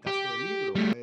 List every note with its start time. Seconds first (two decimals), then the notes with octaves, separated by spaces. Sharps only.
0.07 G4
0.75 G3 A3